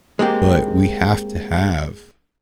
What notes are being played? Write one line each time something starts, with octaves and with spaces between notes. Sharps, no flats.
G#3 A#3 C4 G4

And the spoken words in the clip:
But we have to have